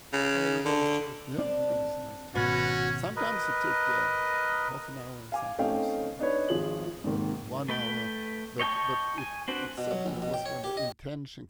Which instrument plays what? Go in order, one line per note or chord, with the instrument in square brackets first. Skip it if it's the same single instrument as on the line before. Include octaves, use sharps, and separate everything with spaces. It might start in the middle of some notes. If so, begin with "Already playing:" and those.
[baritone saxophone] C#3
D3
[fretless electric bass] C4 [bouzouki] D4
[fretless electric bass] G#1 B2 [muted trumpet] C#4 [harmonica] F#4 [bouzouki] B4
[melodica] A#4 B4 D#5
[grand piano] F5 G#5 D6
A3 C4 C#4 D#4 F5 G5
D4 D#4 B4 C#5
G#1 F3 G#4 F#7
G#2 C3 D#3 A#3
[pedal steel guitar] A3 B4 G5
C#5 D#5 G5 A5 C#6
G#5
C4 D4 F#4 B4 C5
[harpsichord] B2
F#3
A#1
B2
G5
C#5
G4
D#5